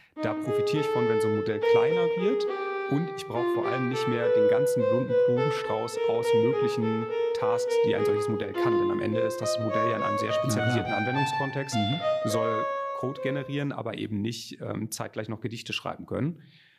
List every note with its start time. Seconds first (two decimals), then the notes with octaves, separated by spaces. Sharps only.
0.17 D#4
0.46 G#4
0.75 A4
1.62 A#4
1.91 A#4
2.19 G#4
2.48 G4
3.35 F4
3.64 G4
3.93 A4
4.21 B4
4.79 C5
5.09 B4
5.37 A4
5.66 A4
5.95 A#4
6.24 A#4
6.53 G#4
6.82 A4
7.10 A#4
7.39 B4
7.68 A#4
7.97 G#4
8.54 F4
9.12 C5
9.41 D#5
9.70 C#5
9.99 C#5
10.28 D#5
10.58 F#5
10.86 G5
11.15 A5
11.73 F5
12.02 D#5
12.31 C#5
13.17 C5